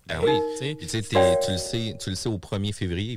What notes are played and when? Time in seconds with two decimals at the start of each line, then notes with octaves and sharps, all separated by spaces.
0.23 D#4 A#4
1.15 F#4 A#4 C#5 D5 F5 G5